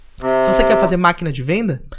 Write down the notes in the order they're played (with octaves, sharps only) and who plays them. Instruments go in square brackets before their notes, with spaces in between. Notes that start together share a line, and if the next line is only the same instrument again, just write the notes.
[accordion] C3